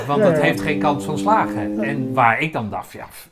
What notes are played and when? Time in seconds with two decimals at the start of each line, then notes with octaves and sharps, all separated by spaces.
0.12 F2
0.53 G2
0.95 G2
1.36 G#2
1.76 A2
1.97 C3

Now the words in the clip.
Want Ja, het ja. heeft geen kans van slagen. En waar ik dan dacht, ja,